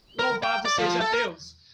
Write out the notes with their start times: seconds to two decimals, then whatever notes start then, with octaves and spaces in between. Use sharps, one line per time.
0.19 A#4
0.43 G5
0.65 D5
0.78 F3
1.01 A4
1.13 A#4